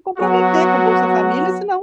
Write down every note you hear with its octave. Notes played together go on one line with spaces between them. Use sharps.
F#3 B3 F#4